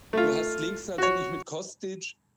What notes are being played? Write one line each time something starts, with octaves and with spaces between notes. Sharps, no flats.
A3 F4
F#4 C#5